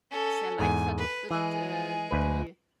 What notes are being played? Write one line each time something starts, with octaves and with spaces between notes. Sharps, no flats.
C#4 A4
E2 G#2 G#5
B4
E3 G#3 G#4
D2 B4